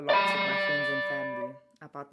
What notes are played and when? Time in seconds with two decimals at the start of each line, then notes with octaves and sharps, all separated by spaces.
0.10 D5 B5